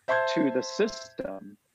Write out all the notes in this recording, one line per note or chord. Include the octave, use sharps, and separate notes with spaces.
C5 E5 A5 C6 G6 G#6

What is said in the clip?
to the system